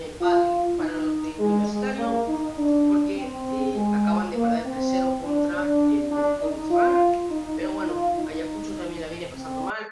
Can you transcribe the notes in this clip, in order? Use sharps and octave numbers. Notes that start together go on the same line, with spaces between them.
F4
D#4
G#3
G#3
A#3
D#4
D4
C4
G#3
A#3
C4
D4
D4
D4
D#4
F4
D#4
D#4
F4
D#4
C4